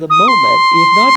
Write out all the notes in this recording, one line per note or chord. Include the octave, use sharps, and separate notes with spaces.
D#6
C6